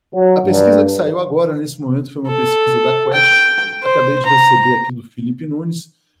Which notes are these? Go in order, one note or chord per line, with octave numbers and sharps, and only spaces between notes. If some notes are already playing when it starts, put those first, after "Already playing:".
F#3
G2
A4
G5
C5
A#5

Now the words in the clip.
A pesquisa que saiu agora, nesse momento, foi uma pesquisa da Quest. Acabei de receber aqui do Felipe Nunes.